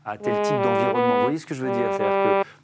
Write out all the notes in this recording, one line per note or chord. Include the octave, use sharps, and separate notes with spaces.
G#3
G3
B3
G3
G3